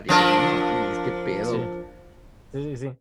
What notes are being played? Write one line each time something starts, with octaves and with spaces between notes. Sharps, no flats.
F3 D4 A#4